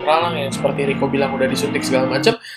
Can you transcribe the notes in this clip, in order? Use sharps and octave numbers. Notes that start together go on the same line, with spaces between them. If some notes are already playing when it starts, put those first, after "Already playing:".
Already playing: F#4 A#4
A#2 F3
F#2 D#3 A3 C4
F2 C#3 F3 A#3
F#2 F3 A#3
A#2 F3 A3 C4
C4 D#4
A#2 F3 C4 D#4
F4
C#3 D#4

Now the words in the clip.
terlarang yang seperti Riko bilang udah disuntik segala macam,